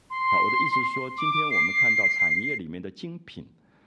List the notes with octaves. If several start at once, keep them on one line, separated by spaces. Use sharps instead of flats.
C6
D6
C7